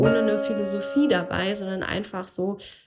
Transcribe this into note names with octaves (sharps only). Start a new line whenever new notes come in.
C#4 D#5 F6